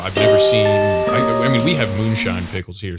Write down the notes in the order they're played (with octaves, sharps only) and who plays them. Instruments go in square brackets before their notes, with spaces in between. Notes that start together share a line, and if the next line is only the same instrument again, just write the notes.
[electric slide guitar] G4 D#5
[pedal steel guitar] A5
A#3 C#5 D#6